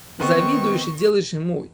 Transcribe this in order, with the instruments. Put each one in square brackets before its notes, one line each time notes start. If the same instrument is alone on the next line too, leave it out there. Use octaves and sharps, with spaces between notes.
[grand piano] D#3 B3 C4 [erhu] C#6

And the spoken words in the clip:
завидуешь и делаешь ему.